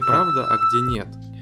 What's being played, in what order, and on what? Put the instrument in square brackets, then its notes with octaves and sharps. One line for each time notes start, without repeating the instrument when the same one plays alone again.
[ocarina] E6